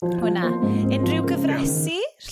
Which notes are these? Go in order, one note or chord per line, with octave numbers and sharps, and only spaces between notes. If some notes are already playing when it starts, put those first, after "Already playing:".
F3 C5
F3
A#3 C5
G#2
C4
F3
C#3 A#4
C#3
D#3